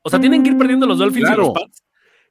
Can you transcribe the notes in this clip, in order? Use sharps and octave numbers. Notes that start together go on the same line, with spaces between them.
C4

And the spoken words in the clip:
O sea, tienen que ir perdiendo los Dolphins y los Pats.